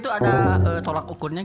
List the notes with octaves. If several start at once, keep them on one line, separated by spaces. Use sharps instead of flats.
B2
A#2
C3
A#2
F#2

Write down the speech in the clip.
itu ada eh, tolak ukurnya